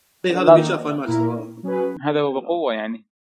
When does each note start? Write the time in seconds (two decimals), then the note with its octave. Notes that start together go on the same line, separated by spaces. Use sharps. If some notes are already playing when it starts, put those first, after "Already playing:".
0.47 D#3 A#3 D#4
1.05 A#2 A#3 E4 A#4
1.63 F#3 C#4 G#4 B4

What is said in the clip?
اي هذا. بيشاف IMAX. هذا هو بقوة يعني